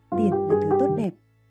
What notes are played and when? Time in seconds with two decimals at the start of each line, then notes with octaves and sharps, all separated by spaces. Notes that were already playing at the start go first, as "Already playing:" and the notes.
0.12 G2 F4
0.32 G4
0.50 G2 G#4
0.71 G4
0.89 D#3